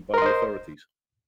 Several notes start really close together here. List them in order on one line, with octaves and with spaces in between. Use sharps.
A#4 C6 D#5 C5